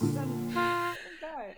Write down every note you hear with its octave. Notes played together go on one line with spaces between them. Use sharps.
A#2 D3
F4